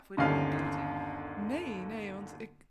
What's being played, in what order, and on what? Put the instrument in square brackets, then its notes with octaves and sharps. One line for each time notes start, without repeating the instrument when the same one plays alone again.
[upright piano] G1 D#2 D3 C#4 F5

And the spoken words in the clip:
Vond je dat niet dood, hè? Nee, nee, want ik...